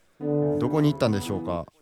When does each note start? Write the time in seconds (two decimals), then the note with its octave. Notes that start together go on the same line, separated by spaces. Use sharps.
0.21 D3 B3
0.42 D2
0.62 C#3
0.83 C#3
1.04 B3
1.25 E3